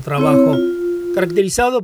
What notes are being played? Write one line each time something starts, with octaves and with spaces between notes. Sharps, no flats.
C4 E4 C#5
F4